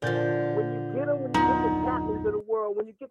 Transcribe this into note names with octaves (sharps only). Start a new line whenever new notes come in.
A#2 D3 F3 G6 A6
F#1 D#2 F#3 B3 D#4 F4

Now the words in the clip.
when you get them, when you get the Chapmans of the world, when you get